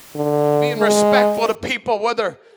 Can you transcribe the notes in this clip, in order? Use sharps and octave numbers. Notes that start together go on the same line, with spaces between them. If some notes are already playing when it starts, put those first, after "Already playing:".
D3
G#3